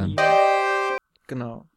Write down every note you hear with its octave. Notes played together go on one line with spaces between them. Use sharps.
G4 C5 D5 D#5 G5